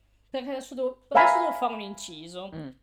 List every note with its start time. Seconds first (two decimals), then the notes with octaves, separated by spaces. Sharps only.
1.15 C#5 E5 F5 G#5 A#5 B5